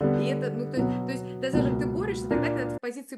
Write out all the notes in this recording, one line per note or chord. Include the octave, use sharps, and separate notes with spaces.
D3 G3 B3
B2 F#3 B3
C#2 B2 F#3 A#3
A#2 A#3 D4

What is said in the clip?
И это, ну, то, то есть, да, скажем, ты борешься тогда, когда ты в позиции